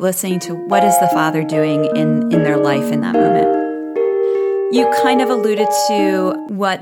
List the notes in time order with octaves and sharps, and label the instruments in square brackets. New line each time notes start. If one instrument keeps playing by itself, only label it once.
[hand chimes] F4
C5 F5 G#5
D#4
A#4 D#5
A#3
D#4 G#4 D5
A#3
D#4 G4 A#4 F5
D#4
G4 A#4
G4
A#4 D5 G#5
G#4
D5 G#5
D#4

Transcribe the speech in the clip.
listening to what is the Father doing in in their life in that moment. You kind of alluded to what